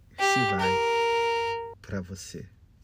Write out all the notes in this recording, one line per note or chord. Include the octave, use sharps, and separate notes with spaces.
G4
A#4